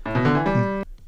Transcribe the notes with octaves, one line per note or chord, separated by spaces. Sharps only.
A2
B2
D3
E3
G3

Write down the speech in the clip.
un